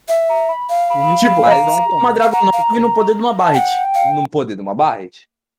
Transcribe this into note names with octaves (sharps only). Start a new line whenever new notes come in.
E5
A#5
B5
F5
B5
B5
A#5
F5
F#5 A#5
F5
A5
F#5 G5
F5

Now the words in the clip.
Um rifle Tipo, de é precisão uma automático. Dragon 9 no poder de uma Barret. Num poder de uma Barret.